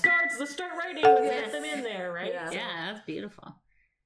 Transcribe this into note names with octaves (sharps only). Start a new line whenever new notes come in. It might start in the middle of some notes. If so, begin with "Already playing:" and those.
B6
A4 F#5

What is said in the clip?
cards let's start writing let's Yes. get them in there right Yeah. So- Yeah, that's beautiful.